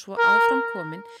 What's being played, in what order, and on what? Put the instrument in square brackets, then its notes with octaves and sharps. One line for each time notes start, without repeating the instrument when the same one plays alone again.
[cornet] A#4